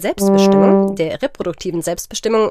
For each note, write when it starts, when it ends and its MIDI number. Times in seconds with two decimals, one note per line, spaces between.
0.20 0.93 55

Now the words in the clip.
Selbstbestimmung, der reproduktiven Selbstbestimmung.